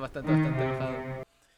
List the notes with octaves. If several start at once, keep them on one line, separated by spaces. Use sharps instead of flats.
D#3
C3
C3